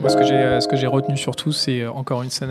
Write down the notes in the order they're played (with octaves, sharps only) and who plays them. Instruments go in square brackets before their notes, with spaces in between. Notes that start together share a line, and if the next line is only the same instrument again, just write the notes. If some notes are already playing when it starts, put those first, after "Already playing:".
[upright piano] D#4 C5 [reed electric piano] G#4 E5 F5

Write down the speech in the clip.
moi ce que j'ai euh, ce que j'ai retenu surtout, c'est euh, encore une scène